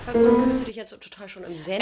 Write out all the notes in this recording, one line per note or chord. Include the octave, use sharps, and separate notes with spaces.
A#3
B3
C4